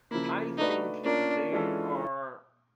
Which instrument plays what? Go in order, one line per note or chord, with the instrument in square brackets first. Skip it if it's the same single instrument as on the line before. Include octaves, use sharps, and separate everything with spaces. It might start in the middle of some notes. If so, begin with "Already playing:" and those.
[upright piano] C#3 F3 A#3 [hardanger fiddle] E4
[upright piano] A3 D4 F#4 B4 D5 [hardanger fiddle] D#4
[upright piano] A#3 C#4 F4 A#4 [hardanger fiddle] D4
[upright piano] E3 G#3 C#4 F4 A4